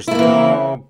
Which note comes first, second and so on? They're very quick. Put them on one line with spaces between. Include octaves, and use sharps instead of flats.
E4 A3 A#3 E3 C4